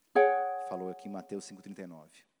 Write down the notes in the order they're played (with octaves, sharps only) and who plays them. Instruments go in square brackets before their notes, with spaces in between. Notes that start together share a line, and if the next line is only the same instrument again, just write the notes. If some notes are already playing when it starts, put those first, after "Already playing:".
[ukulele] G#4 C#5 F#5 G5